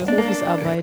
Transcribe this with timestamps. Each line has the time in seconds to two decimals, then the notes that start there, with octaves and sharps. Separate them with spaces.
0.08 D4
0.18 A#3
0.28 D4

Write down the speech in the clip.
Profis arbeiten.